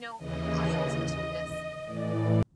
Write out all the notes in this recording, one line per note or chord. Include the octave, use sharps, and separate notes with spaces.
D#2 C#3 E3 D#5
A2 E3 D5